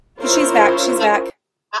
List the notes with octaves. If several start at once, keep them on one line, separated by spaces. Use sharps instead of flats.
C#4 E4 F4 A#4 C5 C#5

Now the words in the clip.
She's back. She's Okay. back.